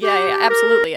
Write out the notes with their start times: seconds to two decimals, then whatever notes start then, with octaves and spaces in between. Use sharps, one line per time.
0.03 G4
0.50 A#4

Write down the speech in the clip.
yeah, yeah, absolutely.